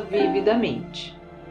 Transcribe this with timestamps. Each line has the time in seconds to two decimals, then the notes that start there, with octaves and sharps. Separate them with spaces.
0.13 E5
0.16 F#4
0.19 C#4
0.22 E4